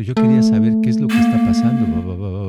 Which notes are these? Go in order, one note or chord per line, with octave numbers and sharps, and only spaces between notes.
A3
A#3